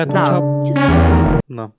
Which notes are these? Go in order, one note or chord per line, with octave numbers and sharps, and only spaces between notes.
C#3 D4
C#4
E2 G4 C#5
D#3 A3 A#4
F1